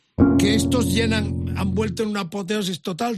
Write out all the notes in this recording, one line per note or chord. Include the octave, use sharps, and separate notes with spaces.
F1 A#2 C#4